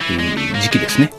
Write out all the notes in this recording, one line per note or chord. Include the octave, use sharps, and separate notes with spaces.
E3
G#3
A3
A#3
G#3
G#3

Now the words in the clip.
時期ですね。